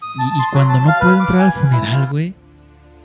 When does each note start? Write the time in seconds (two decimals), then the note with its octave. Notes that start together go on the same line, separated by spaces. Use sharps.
0.02 D#6
0.19 A5
0.39 C6
0.53 F#3
0.69 A5
0.88 F5
1.01 B4
1.20 D6
1.39 G#5
1.56 B4
1.72 E4
1.92 F4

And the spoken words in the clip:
Y, y cuando no puede entrar al funeral, güey.